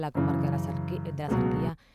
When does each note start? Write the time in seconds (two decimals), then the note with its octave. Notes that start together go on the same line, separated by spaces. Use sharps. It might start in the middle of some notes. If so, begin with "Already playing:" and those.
0.15 F#2 C#3 E3
1.28 C#2 B2 F#3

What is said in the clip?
la comarca de la, de la Sarquía,